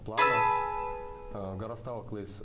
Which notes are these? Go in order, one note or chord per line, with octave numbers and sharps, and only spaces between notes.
G#4 B4 A5 E6